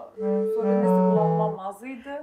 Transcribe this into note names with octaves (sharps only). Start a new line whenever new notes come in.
G3 A4
G3
F#3
E3